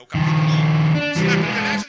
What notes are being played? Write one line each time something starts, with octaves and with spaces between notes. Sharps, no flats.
D#3 F3
D4
E3 G3
G#3 B3